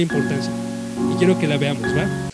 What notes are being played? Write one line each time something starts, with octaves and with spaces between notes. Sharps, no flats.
A#2 F#3 C#4 G#6
A#2 F#3 C#4
C#2 C#3 F#3 G#6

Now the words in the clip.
importancia y quiero que la veamos, ¿va?